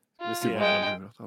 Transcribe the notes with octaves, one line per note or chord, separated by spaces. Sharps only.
F4
G#3 G5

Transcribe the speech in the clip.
Ska vi se här. man lurat alla.